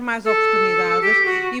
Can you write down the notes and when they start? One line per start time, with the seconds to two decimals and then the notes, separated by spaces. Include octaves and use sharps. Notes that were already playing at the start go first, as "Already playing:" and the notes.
0.25 A4
1.02 G4
1.26 F#4